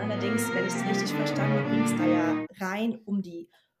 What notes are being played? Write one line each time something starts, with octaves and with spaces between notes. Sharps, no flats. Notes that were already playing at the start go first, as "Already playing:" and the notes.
Already playing: A2 F#3 B3
A#3 A#4
C3 F3 A#3
G3 G4
D3 D#3 G#3 B3 D4
C#3 C#4
A#2 D3 G3 A#3 D4
D#3 D#4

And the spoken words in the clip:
Allerdings, wenn ich es richtig verstanden habe, ging es da ja rein um die